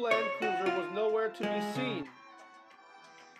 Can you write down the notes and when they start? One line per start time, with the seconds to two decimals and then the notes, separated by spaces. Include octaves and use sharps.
0.11 C#5
0.42 F#4
0.66 F4
1.43 G#3
1.75 C#3